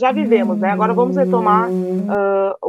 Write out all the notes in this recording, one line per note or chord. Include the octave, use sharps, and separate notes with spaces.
G#3
A#3
G#3
F#3
G#3